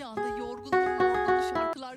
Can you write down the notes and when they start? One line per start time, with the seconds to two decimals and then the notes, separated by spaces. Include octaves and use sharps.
0.17 G#4
0.72 F#4
0.86 G#4
1.00 F#4
1.14 G#4
1.28 F#4
1.55 E4